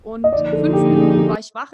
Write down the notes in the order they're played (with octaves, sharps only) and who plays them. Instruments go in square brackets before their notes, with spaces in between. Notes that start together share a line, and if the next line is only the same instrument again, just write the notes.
[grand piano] D#5
[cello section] D3 F3 A#3 D#4 [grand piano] D5
[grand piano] A4
G4
G#4
G4